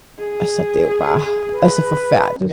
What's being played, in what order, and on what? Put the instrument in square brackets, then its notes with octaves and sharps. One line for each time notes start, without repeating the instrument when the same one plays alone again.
[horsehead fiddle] G#4
[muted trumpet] B4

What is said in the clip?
Altså, det er jo bare altså forfærdeligt.